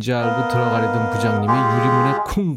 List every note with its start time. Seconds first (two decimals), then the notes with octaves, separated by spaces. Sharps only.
0.21 A#3 B3 A#4 D#5
1.47 G#3 F4 G4 G#4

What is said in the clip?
지 알고 들어가려던 부장님이 유리문에 쿵